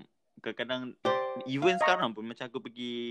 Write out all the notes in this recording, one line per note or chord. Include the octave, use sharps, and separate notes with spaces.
G4 C5 D5
F5
D#5 A#5 C#6